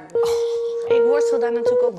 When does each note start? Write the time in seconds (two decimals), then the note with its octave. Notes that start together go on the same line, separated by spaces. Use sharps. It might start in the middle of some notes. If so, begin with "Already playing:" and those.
0.15 A#4
0.91 A#4
1.66 B4